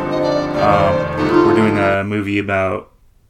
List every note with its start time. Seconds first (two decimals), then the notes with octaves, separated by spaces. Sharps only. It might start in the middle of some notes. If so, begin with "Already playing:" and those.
Already playing: G2 D3 F3 C4 D#4
0.11 D#5
0.23 D5
0.54 F1 F2 D#3 D5
0.71 C5
1.17 G2 D3 F3 A3 D#4
1.31 F4
1.44 D#4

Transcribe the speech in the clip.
Um, we're doing a movie about